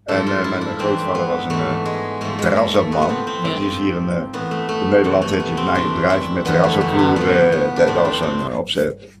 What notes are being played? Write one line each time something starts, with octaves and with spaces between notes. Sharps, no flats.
G#2 F3 A4
F4
E4
D4
F2 E3 C4
B3
G#2 E3 A3
G#3
G#2 F3 A3
G#3
A3
A3
A2 B3
F3
B3
C4
C4
C4
G#2 F3
A2 E3 B3
A3
A3
F2 C3 E3
A3
B3
C4
A2 E3 D4
E4
E2 D3 F3 B3
A3
A3
B3
A2 F3 B3
B3
D4
A2 F3 C4
D4
C4